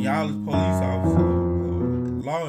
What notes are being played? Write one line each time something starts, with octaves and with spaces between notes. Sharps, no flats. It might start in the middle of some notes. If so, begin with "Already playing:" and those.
Already playing: G#2
F#2
E2
F2
B2